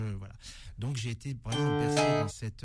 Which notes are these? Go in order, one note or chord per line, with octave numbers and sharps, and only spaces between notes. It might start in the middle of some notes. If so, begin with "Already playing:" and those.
D3 G5
D#4 E4 G#4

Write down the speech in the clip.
voilà. Donc j'ai été vraiment bercé dans cette